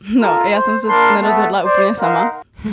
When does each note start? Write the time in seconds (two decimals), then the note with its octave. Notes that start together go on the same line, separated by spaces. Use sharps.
0.19 F4 A4 A#4
0.54 C5
0.87 A#3 D4 A#4 A5 B5 C6
1.21 A3 B3
1.64 C5 D5
1.99 D#4 A#4 F5 F#5 C6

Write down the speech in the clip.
No, já jsem se nerozhodla úplně sama,